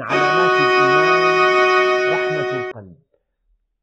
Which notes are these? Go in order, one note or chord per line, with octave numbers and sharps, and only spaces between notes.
F#4 D#5